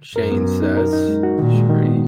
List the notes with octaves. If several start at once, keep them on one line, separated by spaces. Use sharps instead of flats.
F#2 A#4
B3
F#3
D#4
A#4
D#4
G#3
F#4
A#2 D#3
G#3
D#3
B3